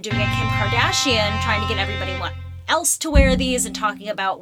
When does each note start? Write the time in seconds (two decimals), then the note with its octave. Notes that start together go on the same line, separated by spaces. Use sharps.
0.11 G1 A#2 C4
1.10 F1
3.15 F#3 C4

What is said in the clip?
doing a Kim Kardashian trying to get everybody else to wear these and talking about